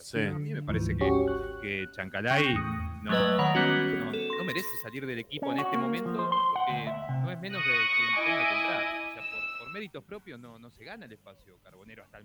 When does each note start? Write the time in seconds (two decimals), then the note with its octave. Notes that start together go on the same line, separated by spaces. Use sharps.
0.16 D3
0.68 D2 G#2 E3 F3
1.01 G#1 C#4 F#4 G4 C#6
1.28 F#6
2.31 C#3 G5 C#6 F#6 A#6 C#7
2.53 E2 A2 D#6
3.09 F#3 G#3 A3 B4 D#5
3.39 D#3 C#5 F#5 B5 A#6 F7
3.55 G3 B3 C#4 F#4
4.13 A4
4.30 C6 A#6
5.42 C#4
5.58 F#4
5.74 A#3
6.06 F3
6.19 C5
6.32 C6
6.56 F#5
6.70 D2
6.87 E5
7.09 C3
7.50 C#6 D#6 F#6 A#6
8.14 E4 D#5 G#5 D6 D#6
9.20 E6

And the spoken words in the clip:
Sí. A mí me parece que, que Chancalay no, no, no merece salir del equipo en este momento porque no es menos de quien tenga que entrar. O sea, por, por méritos propios no, no se gana el espacio Carbonero hasta el